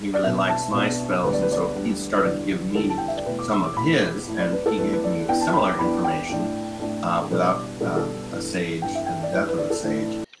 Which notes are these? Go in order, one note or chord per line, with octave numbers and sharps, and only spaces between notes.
D5
B2 B3 D4 E5
A5
B2 B3 D4
D2 D3 G3 B3 B4
D5
B4
D5
B4
D2 D3 G3 B3
B4
E2 D3 G3 D5
E2 D3 G3 A4
A5
G5
E5
D5
E2 B2 A3 B4
D6
E6
D6
E2 B2 A3 B5
E2 E3 A3
D5
B4
A4
E2 E3 A3 B4
B4
D5
E2 E3 B3 D4 G5
A5
B5
D6
E2 E3 B3 D4 B5
G5
A2 A3 D4
A2 A3 D4
B2 G3 D4 B4
B2 G3 D4 A4
A4
G2 E3 B3
G2 E3 B3 G5
E5
G5
D5
A2 E3 A3 D4 B4
B4
D5
A4
A2 E3 A3 D4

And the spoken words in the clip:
he really likes my spells, and so he started to give me some of his, and he gave me similar information. uh, without um, a sage and the death of a sage.